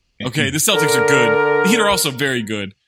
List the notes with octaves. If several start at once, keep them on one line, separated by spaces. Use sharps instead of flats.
D3 A#4